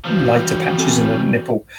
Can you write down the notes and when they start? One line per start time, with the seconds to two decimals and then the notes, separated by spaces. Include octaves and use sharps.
0.05 C#2 G2 E3 F3 G3 F#4
0.78 C4 A4 G#5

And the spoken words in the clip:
lighter patches in the nipple.